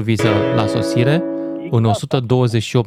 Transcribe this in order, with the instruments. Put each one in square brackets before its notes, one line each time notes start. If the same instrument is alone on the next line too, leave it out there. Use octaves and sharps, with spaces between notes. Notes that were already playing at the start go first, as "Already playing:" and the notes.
[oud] C#3 E3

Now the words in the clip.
viză la sosire, exact. în 128